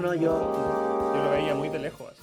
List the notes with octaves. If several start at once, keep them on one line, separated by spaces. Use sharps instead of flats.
G#3 A#3 C#4 D#4 G4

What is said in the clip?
no, yo- fondo. Yo lo veía muy de lejos, así.